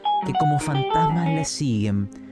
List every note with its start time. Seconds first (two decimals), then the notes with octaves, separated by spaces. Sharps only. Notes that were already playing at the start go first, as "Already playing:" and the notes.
0.05 G#5
0.22 F#3
0.35 F#5
0.61 D#3
0.75 G4
0.90 A4
1.10 F#2
1.26 C#4